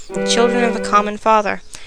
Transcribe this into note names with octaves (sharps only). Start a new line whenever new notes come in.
G3 B4